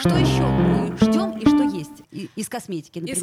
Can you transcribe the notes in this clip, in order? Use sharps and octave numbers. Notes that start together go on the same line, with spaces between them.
F3
C2 C3 D#3
F3
A3
D4